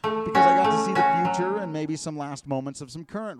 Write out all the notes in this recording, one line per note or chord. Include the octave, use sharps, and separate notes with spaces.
A3
C#4 F#4
A3
C#4 F#4
F#3